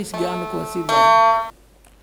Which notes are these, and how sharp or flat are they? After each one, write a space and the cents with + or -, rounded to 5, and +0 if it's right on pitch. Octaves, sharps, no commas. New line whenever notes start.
A3 -15
A3 +40